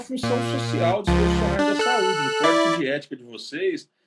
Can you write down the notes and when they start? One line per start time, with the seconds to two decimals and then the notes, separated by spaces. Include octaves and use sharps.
0.23 A#2
1.07 C#2 F3
1.59 D4
1.79 A4 F#6
2.44 E4 D5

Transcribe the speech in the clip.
função social dos profissionais da saúde. No código de ética de vocês,